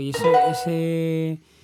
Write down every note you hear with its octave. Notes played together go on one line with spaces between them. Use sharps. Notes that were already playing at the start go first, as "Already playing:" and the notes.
A#4
B4
F#5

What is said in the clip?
Y ese, ese,